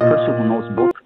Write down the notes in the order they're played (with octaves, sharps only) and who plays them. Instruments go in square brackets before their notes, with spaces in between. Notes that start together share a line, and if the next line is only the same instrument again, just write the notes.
[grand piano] A#2 [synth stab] D#5
[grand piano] F4